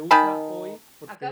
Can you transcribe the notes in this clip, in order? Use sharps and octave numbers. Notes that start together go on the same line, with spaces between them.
D#3 G#5 A5 B5